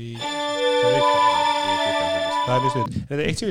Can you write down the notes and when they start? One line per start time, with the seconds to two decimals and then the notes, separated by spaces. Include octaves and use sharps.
0.17 D4 A6
0.55 B4
1.00 B5
1.33 A#5
1.77 E5
2.29 B5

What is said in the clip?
í, veist, tvær vikur eða. Já, ég er dýrkan að finna þess það er mjög stuð, þetta er eitt sem